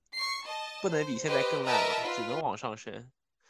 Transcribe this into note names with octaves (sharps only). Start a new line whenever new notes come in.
C#6 C7
D#5 A5
C5
G4 B4 C5 D#5
A#4 B4 D#5 E5 A5 A#5
F4 B4